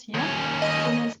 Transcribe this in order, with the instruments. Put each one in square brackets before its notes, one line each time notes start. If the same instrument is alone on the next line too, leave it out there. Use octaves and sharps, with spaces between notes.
[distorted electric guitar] D#2 C#4
[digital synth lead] D#5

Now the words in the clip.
hier, sondern es